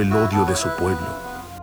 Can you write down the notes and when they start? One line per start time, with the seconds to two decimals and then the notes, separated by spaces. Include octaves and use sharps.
0.10 E4 F#4
0.32 B3 A4
0.47 C#5
0.55 E4
0.62 B4
0.77 B3
1.00 E4
1.23 B3